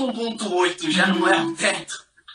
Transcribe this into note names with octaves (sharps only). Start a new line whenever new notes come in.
D#4
F#3
G3
E4